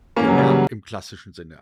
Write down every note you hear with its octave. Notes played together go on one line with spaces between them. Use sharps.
E3 A#3 C#4
C#3 F#3
G3
F#3